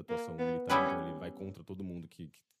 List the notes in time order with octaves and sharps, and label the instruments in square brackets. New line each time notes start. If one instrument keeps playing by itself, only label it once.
[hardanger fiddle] A#3
B3
[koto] G3 B3 E4 G4 B4 [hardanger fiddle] C#4